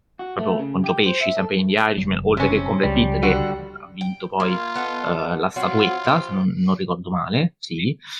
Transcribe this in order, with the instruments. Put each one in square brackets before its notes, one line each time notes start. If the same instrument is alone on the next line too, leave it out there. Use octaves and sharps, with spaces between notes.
[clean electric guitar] F#4
A3
C#3
G4
C5
E5
A4
[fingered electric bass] F#1 F#3 G3
[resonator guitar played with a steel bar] C3 C#4
[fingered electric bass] C#2 C#3 G#3 [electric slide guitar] G3
[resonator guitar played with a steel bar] D3 F#4
[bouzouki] G5
[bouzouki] A#3 [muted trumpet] F4
[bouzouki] B3 A4 D#5
[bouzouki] F#3 C4 F#4 [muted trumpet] F4
[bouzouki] F3 G4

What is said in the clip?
proprio con Joe Pesci, sempre in The Irishman, oltre che con Brad Pitt che uh, ha vinto poi uh, la statuetta, se non, non ricordo male, sì,